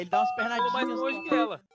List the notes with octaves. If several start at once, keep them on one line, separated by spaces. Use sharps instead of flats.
F#5
F6
B5
E4
E7
D#4